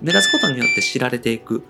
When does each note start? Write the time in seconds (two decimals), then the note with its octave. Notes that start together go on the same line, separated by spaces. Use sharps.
0.11 A6
0.62 D7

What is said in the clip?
目立つことによって知られていく。